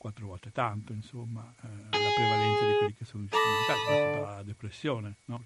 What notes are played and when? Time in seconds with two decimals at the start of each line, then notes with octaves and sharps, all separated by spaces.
1.94 G#4
3.33 A4 A5 B5 D6 D#6 A#6
3.87 D3 D5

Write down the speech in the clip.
volte tanto, insomma, eh, la prevalenza di quelli che sono gli strumentali. Basta parlare della depressione, no?